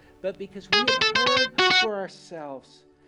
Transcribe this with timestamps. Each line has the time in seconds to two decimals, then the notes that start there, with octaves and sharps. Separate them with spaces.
0.73 G#4
0.88 C5
1.02 A4
1.16 C5
1.27 C#5
1.37 C5
1.59 F#4
1.71 F#4